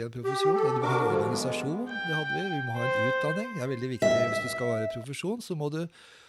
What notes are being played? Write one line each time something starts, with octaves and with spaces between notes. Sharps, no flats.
G4
A4
D4 F#4 A#4 D6
G2 D3 F3
G#3 B3
G5
C5
E5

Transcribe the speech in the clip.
en profesjon. Du må ha en organisasjon, det hadde vi. Vi må ha en utdanning. Det er veldig viktig Hvis du skal være profesjon, så må du